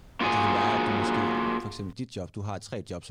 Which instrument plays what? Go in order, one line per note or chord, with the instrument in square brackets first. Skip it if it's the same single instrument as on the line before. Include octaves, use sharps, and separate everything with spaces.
[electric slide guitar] A#3 F4 F#4 G#4 G#5